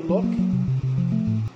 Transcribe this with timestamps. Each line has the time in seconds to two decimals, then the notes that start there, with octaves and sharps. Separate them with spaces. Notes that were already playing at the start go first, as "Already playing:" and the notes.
0.09 F#3
0.24 A#3
0.38 F#3
0.53 C3
0.68 C3
0.83 C3
0.98 F3
1.12 A3
1.27 A2